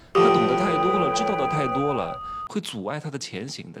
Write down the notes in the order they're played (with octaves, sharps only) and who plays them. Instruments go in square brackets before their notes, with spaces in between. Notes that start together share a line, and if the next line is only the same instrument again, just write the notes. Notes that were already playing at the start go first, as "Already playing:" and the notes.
[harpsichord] A2 D3 F3 [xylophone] G4 [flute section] B4 C#5 G5 [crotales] D#6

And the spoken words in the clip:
他懂得太多了，知道的太多了，会阻碍他的前行的。